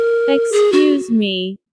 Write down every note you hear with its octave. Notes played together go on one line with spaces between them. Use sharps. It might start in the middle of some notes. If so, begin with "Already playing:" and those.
Already playing: A#4
G#4
F#4